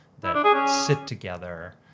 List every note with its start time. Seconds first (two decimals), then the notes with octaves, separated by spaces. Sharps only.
0.24 E4
0.34 D4
0.44 G#4
0.54 C#4